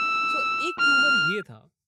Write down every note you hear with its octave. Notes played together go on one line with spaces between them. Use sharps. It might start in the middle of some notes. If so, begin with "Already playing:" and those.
Already playing: E6
F6